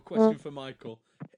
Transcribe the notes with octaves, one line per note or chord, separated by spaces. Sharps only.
A3